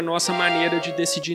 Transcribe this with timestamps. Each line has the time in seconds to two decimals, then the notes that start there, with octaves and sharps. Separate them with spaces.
0.25 G4 A#4 E5 F5
0.82 C#5